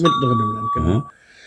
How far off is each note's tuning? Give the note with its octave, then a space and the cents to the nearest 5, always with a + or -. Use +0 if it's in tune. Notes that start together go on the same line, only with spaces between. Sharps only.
D6 -45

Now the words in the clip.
Mittendrin im Land, genau. Aha.